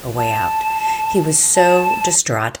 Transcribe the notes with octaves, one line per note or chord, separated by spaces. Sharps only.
A5
A5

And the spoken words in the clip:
a way out. He was so distraught